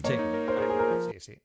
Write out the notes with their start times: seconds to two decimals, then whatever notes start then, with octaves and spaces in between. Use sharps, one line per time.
0.04 A#3 C#5
0.19 D#4
0.34 A#4
0.48 A#4 C5
0.58 G#4
0.62 A#4
0.69 G#4
0.76 A#3 A#4
0.91 F3